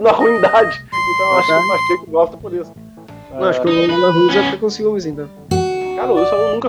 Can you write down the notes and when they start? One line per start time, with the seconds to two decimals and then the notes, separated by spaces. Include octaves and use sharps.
0.20 D#5
0.93 C6
3.67 D#4
3.89 B4
4.29 B3 C#4
5.51 F#4
6.16 D5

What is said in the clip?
na ruindade. Então acho que o Pacheco gosta por isso. Não, é... acho que o Ruiz vai ficar com ciúmes, então. Cara, o Luiz nunca